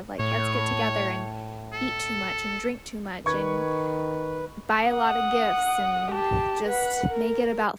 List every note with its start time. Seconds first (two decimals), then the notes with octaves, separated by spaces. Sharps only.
0.19 A2 C#5
1.73 A4
3.26 D#3 B4 C#6 G#6
4.86 F#5 D#6
6.12 G4 A5
6.67 B4 F#5
7.10 A#4